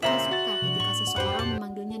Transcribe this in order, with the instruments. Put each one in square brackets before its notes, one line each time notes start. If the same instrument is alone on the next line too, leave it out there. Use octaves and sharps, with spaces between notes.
[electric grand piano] A#2 C#3 C5 [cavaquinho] E5 A#5 C6 [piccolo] F#7
[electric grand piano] F#4 A6
[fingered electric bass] C3 F3
[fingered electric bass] A2 [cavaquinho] C#6
[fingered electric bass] F2 G#2 [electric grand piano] G4 C5 F#5 [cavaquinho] B4 G5
[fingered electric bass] D1 F2 A#2 [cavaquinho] A5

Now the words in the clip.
pernah suka ketika seseorang memanggilnya